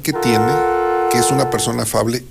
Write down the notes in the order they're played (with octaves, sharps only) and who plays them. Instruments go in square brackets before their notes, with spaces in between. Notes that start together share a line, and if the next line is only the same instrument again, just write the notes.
[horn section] F4 A4 A#4 F#5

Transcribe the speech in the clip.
que tiene, que es una persona afable.